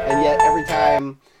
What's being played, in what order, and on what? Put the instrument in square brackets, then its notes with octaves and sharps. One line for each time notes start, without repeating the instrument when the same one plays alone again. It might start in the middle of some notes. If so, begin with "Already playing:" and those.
Already playing: [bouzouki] A2 F3 A3
[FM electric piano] A5
A5
[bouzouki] A2 F3 A3